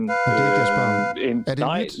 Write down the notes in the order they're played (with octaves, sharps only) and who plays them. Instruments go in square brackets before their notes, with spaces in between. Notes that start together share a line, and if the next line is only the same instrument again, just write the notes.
[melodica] B4 F5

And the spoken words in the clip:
Jamen, det er ikke det, jeg spørger om. En, er det nej, nyt?